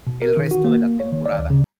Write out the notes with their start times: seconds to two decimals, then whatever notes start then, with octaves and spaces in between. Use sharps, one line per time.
0.07 B2
0.22 A#4
0.37 D#3
0.51 F#4
0.64 A#3
1.00 C#5
1.12 D#3
1.26 D5
1.39 D2
1.50 C#3